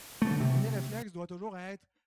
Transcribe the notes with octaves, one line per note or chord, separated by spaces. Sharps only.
A3
D3
C3